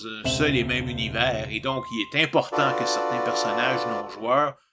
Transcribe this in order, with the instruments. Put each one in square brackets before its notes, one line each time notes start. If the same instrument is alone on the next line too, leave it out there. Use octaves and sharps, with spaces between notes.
[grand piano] E1 C#2 C4 E5 E7 F#7
C6
[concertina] D4 F4 F#4 A4 B4 D5